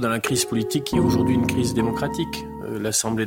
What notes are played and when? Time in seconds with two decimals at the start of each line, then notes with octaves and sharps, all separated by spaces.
0.24 F#4 G#4
0.93 G1 D2 E3 C4 A#5
1.79 A4 A#5